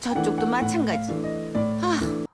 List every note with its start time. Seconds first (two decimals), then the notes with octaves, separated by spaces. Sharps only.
0.11 G5
0.15 E3 A3 D4 F#5
0.38 F#5
0.61 A2 F#5
0.92 F5
1.08 E3 A3 D4
1.24 D#5
1.55 A2 D5
2.01 E3 A3 D4